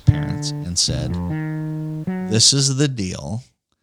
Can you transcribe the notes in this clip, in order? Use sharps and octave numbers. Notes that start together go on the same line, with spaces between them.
D3
B1
F2
D#3
F#3